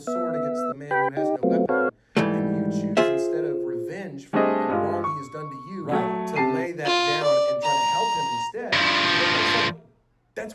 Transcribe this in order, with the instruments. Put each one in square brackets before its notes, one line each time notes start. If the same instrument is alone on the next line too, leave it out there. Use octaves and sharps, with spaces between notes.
[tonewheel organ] B3 E5
G4 B4 G5 B5
D#4 G4
F#3 A3 B3 C4 F4
C4 F#4 A4 B4 C#5 F5
[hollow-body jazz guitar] G#2 E3 G3 A3
F4 G#4 C5 E5
[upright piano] G3 A3 C4 D4 G#4 D#5
G2 G#3 F4
C#6
F#3 A3
C3 G4 A5 C7 D#7
[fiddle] F4
D5
A#5
[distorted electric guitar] G2 F3